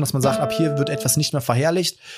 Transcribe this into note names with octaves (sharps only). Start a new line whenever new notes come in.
A3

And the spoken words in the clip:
dass man sagt, ab hier wird etwas nicht mehr verherrlicht